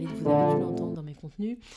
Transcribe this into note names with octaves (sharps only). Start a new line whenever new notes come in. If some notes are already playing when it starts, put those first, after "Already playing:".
Already playing: C4
A3
A#2 D3
F3
C4
A3